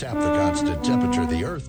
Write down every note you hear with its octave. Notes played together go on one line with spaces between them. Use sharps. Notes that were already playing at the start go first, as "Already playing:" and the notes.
D4
B3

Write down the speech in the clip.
tap the constant temperature of the earth